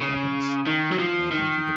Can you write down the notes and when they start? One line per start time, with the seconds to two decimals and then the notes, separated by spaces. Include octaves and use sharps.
0.01 C#3
0.67 D#3
0.92 F#3
0.99 F3
1.32 D#3